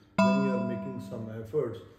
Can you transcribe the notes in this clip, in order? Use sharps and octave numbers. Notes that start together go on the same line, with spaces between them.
G3 E5 B5 E7